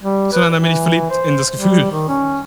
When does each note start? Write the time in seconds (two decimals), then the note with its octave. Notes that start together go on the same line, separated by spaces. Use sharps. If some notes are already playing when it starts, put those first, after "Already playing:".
0.03 G3
0.33 B4
0.54 E3
1.10 C5
1.54 G3
1.91 D#3
2.08 C#4